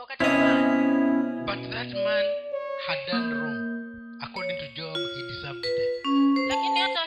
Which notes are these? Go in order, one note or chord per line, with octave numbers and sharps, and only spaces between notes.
C3 B3 C#4 E4 D#5
B2
D5
C#5
A#3 G6
C#5
F4
B4
C#4
C5
A5
C5